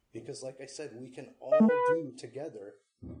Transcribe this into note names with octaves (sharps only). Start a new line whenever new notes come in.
D#5
A3
B4